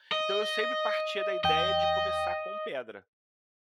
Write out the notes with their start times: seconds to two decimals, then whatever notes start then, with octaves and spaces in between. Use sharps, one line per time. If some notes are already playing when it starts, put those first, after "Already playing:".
0.12 D#5
1.44 E2 D#5 G5